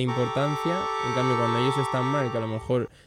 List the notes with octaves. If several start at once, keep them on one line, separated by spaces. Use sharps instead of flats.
G4 A4 A#5 C#6 D6